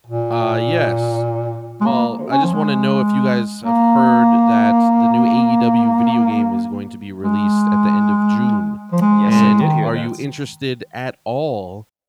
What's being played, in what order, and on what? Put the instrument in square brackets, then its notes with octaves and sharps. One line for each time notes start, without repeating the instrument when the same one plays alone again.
[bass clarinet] A#2
G#3
A#3
C#4
F3
G#3
A#3
G#3
F3
G#3
G#3
D#3